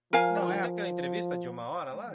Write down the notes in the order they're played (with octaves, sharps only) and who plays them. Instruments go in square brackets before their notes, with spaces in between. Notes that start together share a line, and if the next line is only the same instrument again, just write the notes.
[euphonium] F3 [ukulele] A#4 F5 G#5